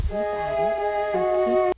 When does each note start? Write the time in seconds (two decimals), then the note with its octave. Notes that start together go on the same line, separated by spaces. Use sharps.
0.11 G#4 D#5
0.46 E5
0.80 G#4 D#5
1.14 F#4